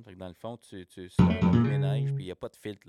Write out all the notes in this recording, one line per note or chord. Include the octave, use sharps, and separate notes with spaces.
F2
A3
F2
A#2
C#3